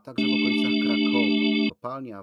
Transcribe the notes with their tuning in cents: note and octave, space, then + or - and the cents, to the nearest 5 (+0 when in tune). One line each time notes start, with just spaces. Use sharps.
A3 -15 D4 +0 G4 +0